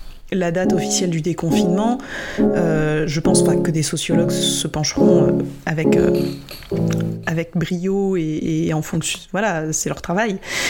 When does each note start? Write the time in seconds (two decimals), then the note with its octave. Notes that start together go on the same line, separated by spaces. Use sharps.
0.64 G#3 C#4 F#4
1.50 G#3 C#4 F#4
2.38 G#3 C#4 F#4
3.24 C#3 F3 G#3 C#4
4.11 C#3 F3 G#3 C#4
4.97 C#3 F3 G#3 C#4
5.84 C#3 F3 G#3 C#4
6.71 A2 E3 G3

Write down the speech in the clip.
la date officielle du déconfinement, euh, je pense pas que des sociologues se pencheront euh, avec euh, avec brio et, en fonction, voilà, c'est leur travail,